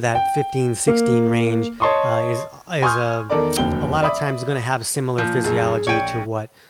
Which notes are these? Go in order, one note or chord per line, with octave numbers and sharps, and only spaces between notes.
G5
A#3 F6
C#5 D#5 A5 C6 C#6 D#6
G#5 C6 C#6 D#6 F6 G6
E2 D#3 A4 A#4 D5 D6
F1 D#2 D3 F#3 G5 G7
D5 E5 B5 D#6
A#2 F3
F1 F#2 G#4
A#1 C#5 G5 D#7